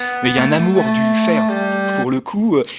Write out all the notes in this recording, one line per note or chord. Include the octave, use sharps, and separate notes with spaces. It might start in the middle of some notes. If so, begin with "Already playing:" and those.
Already playing: B3
A3
A3
G3